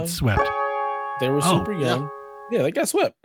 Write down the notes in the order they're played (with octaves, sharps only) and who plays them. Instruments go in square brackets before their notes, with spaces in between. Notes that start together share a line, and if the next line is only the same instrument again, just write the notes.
[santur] G#4 C#5 G5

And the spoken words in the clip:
get swept. They were Oh, super yeah. young. Yeah. they got swept.